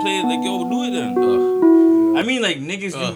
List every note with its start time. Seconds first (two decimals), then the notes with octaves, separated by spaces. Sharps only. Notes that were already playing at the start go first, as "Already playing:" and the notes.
Already playing: D#4 A5
0.24 B3
0.70 B3
1.16 F#4
1.62 E4